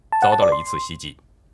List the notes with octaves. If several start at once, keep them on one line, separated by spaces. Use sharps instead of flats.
A5
F#5
A5
D5
C6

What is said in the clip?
遭到了一次袭击。